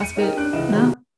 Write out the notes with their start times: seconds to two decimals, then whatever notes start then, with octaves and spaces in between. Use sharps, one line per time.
0.01 C#7 D#7
0.16 C#4 D#4 G4 A#4
0.37 D4 F#6 D7
0.53 C#2 E3 D#5 F#5 E7
0.71 C3 D#3 F#3 G#3 C#4